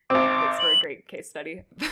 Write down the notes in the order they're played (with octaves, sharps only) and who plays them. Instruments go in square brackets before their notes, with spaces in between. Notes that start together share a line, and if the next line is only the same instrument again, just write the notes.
[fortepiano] G#1 C4 [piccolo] D6
[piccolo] F#7